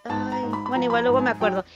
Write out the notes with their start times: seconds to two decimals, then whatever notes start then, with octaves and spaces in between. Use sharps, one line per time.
0.09 G#2 A5
0.32 A#5
0.43 G#2
0.53 B5
0.66 B5
0.75 F3 A#5
0.90 B5
0.98 A#5
1.08 G#2
1.19 G#5
1.41 F#3 G5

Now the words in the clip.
Ay, bueno, igual luego me acuerdo.